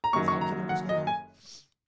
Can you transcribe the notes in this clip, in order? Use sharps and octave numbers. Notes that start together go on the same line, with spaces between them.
A#5
F#1 F#2 D#3 F#3 C#6
C#6
A#5
F#5
D#5
G#5